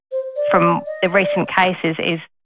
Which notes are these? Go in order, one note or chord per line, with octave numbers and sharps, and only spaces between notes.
C5
D5
D#5
D5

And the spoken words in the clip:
from the recent cases is